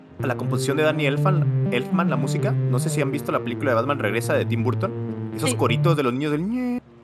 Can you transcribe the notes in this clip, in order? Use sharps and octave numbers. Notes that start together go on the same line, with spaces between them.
A#2
C3
C3
C3
D3
D3
D3
C3
G3
F#3
D#3
D3
C3
D#3
D3
C3
A#2
A#2
A2
A2
A#2
A#2
A2
A2
A#2
A2
A2
D3